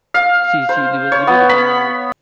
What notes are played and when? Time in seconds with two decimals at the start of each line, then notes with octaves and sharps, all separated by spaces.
0.14 F5
0.69 C5
1.12 C#5
1.27 B3
1.49 B5